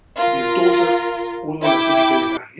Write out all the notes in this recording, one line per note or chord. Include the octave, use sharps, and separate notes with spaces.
F4 A#4
E4 G5 D6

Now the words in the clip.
virtuosas uno las tiene que dejar.